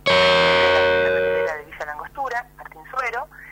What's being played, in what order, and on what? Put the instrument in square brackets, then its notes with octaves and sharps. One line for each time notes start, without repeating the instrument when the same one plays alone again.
[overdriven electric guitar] A#4 C#5